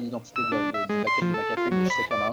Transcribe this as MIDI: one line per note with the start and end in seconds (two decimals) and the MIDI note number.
0.36 0.51 88
0.52 0.70 62
0.74 0.84 76
0.89 1.03 56
1.07 1.20 84
1.22 1.34 53
1.34 1.55 69
1.57 1.68 65
1.71 1.88 54
1.90 2.05 83
2.11 2.28 74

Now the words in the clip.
l'identité du backup de McCaffrey, mais je sais qu'il y en a un.